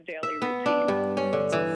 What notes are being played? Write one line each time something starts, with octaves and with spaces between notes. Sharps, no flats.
E5
B3
D4
G2
C#4
D3
E3